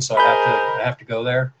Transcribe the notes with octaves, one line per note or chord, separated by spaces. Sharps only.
G#4 A#4 C5 D#5 B5 G6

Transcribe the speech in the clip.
so I have to I have to go there.